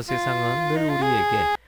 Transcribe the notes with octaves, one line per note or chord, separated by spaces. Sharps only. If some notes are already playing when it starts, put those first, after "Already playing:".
F4
D#4
F4
G#4